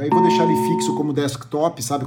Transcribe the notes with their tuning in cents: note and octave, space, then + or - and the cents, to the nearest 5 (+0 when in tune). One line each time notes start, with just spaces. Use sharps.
A3 +0 F#4 -15 A#5 -35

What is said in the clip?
Aí eu vou deixar ele fixo como desktop, sabe?